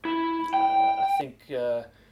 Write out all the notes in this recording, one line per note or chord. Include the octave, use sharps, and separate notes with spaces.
E4
G5